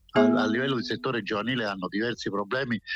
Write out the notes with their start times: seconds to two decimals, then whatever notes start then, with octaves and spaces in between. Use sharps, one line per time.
0.16 B3 G#4 E5 G#5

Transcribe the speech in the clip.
a, a livello di settore giovanile hanno diversi problemi